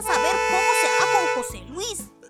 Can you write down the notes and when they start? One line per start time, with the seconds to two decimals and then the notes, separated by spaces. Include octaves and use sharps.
0.05 A4 B4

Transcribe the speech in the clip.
a saber cómo se hará con José Luis.